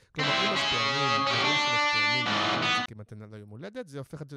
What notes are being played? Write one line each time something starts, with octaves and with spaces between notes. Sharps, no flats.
C4 E4
C#4 G#4
C#4 G4
D4
G#2 E3
B3